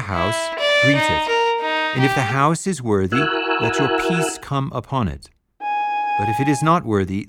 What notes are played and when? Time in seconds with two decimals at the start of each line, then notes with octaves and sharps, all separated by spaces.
0.14 E4
0.59 D5
0.96 D#4
1.29 A#4
1.61 D#4
2.00 G4
3.12 E4 F#4 A#4 G#5 E6 F#6
5.62 G#5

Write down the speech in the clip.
house, greet it, and if the house is worthy, let your peace come upon it. But if it is not worthy,